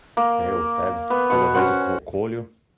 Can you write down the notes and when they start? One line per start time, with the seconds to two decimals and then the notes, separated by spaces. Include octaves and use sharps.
0.17 A#3
1.10 B3
1.30 B2 B3 C#6
1.54 C#4 F#4 C5 F#5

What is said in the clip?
É, eu pego toda vez o colho,